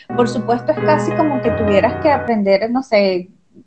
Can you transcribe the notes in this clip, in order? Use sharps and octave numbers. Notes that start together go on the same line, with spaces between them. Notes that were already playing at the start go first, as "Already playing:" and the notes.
B2 G#3 B3 F#4
B2 G#3 B3 G#4
D#5
F#2 D#3 B3 D#5
D#5
F#4
B4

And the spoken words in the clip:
por supuesto es casi como que tuvieras que aprender, no sé,